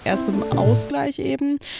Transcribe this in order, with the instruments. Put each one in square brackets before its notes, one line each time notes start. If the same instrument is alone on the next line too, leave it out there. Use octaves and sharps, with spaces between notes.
[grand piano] C4 E4
A3 D4
[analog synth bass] C3 [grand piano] A3 D4
[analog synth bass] A2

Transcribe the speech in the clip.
Erst mit dem Ausgleich eben,